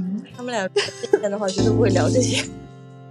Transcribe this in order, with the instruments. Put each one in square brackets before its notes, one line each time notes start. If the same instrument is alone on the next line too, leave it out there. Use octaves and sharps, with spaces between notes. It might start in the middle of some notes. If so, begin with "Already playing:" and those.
[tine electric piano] A#1 A2 B3 C#4 F4 A4